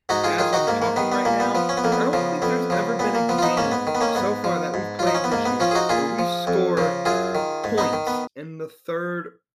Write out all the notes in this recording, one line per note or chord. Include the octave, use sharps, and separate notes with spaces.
G#2 D#4 F#4
F4 G#4
D#3 F4 G#4
D#4 F#4
G#2 A#3
A#3
D#3 B3
B3
A#2 A#3
B3
F3 B3
C#4
B3
F2 A#3
B3
C#3 F3
F2 B3
C#3 F3
A#2 B3
A#3
F3 B3
F4
B3 D#4
G#2 A#3 C#4
B3
D#3
B3
A#3 C#4
G#2 B3
F3
G#2
F4
F3 D#4
C#4
B3
G#2 A#3
B3
F3 C#4 F4
G#4
D#4 F#4
A#2 F4 G#4
F3
F2
C#3 F3
F#2 F4 G#4
D#3
G#2
B3 D#4
D#3
B3